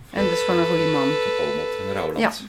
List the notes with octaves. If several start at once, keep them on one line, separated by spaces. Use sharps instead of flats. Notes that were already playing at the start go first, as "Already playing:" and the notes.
A4 B4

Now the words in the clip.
En dat is gewoon een goede man. Van Omot en Rouwland.